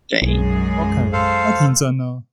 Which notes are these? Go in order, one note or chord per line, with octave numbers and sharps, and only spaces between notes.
B1 F#2 G#3 G#4
A4 C5 F5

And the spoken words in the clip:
对，OK，那婷真呢？